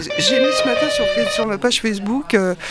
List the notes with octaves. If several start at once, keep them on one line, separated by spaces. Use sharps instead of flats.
D5
C5
D#5
D#5
D5
D#5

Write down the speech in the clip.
j'ai mis ce matin sur, ma page Facebook, euh,